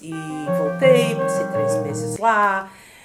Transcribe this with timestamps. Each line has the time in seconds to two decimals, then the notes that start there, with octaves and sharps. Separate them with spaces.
0.12 G4
0.30 C4
0.47 F3 C#5
0.65 G4
0.82 D#3 C#5
1.01 G3
1.18 C4 C#5
1.36 G3
1.54 A#2 C#5
1.70 D#4
1.88 A#2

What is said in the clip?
e voltei, passei três meses lá